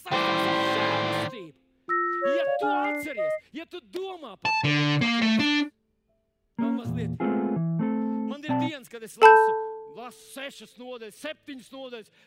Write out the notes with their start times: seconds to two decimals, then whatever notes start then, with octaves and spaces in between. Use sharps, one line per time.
0.11 A2 D#3 E3 C5 D5
1.88 F4 E6 A#6
2.22 C#5
2.47 D5 F5
2.62 D4 G#5 F6
2.84 C7
3.17 D#5
4.45 A5
4.64 D3
5.01 A#3
5.21 A3
5.39 D4
6.59 A#3 C#4
6.85 E2 G2 A#2
7.20 G#3 A3 B3 C4 F4 G#4
7.56 E3
7.79 A3 C4 A4
8.48 B1 C4 D5 A5
9.22 A4 A5 B5 G6